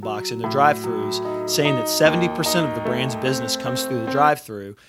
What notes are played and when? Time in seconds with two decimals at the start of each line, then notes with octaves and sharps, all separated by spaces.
0.03 F#3
0.44 A2
0.84 F#3
1.25 D#4
1.65 D#4
2.05 D#2
2.46 D#4
2.85 A3
3.26 C4
3.66 C4
4.07 C4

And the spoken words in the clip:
Box and their drive-throughs, saying that 70% of the brand's business comes through the drive-through,